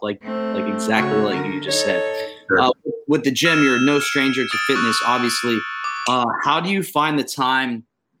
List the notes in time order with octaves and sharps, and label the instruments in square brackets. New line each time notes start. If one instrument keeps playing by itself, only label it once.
[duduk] A3 [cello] C4
[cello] C#3 C#5 [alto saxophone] F#4
[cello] D3 A#4
[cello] D#4 A4 [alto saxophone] C#5
[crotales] E6 F6 G#6 D#7 E7
F6 C#7 D7
D#6 G#6 A6 D7
C#6 E6 F#6
D6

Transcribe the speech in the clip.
Like like exactly like you just said. Sure. Uh, with the gym, you're no stranger to fitness, obviously. Uh, how do you find the time